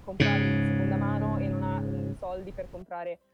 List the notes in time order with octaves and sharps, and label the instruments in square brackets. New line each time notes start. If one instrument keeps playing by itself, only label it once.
[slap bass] G#2 C#3